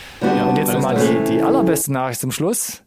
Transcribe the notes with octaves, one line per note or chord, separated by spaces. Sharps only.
D3 G3 B3 D4 F#4
C3 E3 A3 C#4